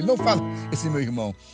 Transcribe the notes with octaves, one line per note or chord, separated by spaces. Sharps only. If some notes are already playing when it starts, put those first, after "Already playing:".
Already playing: D#4
A2 E3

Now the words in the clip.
Ele não fala, esse meu irmão.